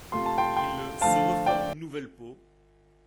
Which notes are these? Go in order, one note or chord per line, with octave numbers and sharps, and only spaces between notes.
C3 A3 F4 C6
A5
G5 C6
G5 C6
D3 F3 A3 F4 F5 A5
D5 G5